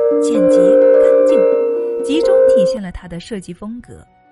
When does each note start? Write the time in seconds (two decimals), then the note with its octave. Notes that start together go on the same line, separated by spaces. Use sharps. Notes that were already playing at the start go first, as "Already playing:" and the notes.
Already playing: A#4 D5
0.11 D4
0.34 D4 C5
0.51 A#4
0.58 G4
0.66 C5
0.82 G4 A#4
0.94 D5
1.05 D4 C5
1.29 G#4 A#4
1.52 C4
1.76 F4
2.00 C4
2.14 A#4
2.23 G#4 C5
2.47 C4